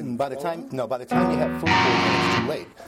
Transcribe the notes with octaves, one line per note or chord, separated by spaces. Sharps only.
E2 F#3 B3
F#2 A#2 A#5 D7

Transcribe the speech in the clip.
And by the time no, by the time you have food poisoning, it's too late.